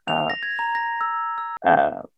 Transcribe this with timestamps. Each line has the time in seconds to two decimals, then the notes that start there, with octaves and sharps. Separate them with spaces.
0.08 F7
0.30 A#6
0.43 G#6
0.59 A#5
0.75 A#6
1.01 E6
1.38 E6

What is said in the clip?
a,